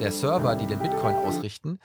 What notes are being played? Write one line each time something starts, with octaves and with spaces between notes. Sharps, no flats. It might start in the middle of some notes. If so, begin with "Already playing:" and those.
Already playing: F2 D3 G3 A4
C2 C3 D#3 G3
G4
A4
G4
D3 F3 A4